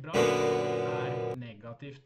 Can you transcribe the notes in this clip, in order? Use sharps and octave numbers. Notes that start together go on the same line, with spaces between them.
F#2 A#2 D3 B3